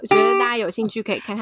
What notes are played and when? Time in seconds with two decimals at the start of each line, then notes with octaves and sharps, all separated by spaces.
0.11 G4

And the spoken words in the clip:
我觉得大家有兴趣可以看。